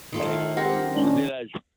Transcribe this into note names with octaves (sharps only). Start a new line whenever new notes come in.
D#3 F4 A4
C4 G4 A#4 F#5
D#3 C#4 D4